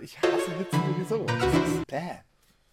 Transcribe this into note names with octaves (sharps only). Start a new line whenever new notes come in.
F4 F#4 A4 C5 C#5 D#5
C#5 C#6
D3 E3 B5
A#2 B4 A#5 D6 G6 A#6
C#2 F#4 B4 F#5 E6 F6
E3 D4 E4 F#4 C5